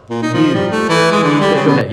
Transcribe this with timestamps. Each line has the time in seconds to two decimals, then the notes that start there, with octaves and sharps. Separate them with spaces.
0.10 A#2
0.22 D#4
0.34 F3
0.54 G3
0.71 A3
0.89 E3
1.11 G#3
1.24 D3
1.40 G3
1.55 C#3
1.67 B3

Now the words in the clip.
you. Yeah, go ahead.